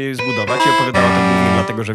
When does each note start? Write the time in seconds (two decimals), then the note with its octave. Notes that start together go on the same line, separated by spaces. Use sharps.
0.19 B4
0.48 B2 C5
0.59 E4
0.95 F#2 G3